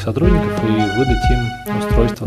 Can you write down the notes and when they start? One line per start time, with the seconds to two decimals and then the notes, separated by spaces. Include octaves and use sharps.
0.22 G#3
0.78 F#5
1.66 G#3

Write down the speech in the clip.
сотрудников и выдать им устройство